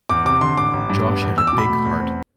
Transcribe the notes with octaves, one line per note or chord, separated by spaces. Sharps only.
E2 D6
C3 D6
D3 C6
A1 D6
A1
G2
B3
E2
E2 E6
D6
B2
B5
A3
E2
C4